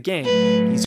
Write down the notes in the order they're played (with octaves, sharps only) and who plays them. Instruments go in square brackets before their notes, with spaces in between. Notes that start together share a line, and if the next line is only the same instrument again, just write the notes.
[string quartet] A2 F#3 A3 B4